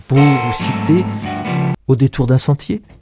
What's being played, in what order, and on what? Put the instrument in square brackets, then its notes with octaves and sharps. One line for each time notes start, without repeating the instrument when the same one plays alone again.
[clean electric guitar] A4 A#4 C5 F#5 A5
G#2 F#3 A3 C4 D#4 A5
D2 G2 F#4
C#3 F3 G3 A#3 B3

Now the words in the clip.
bourgs ou cités, au détour d'un sentier,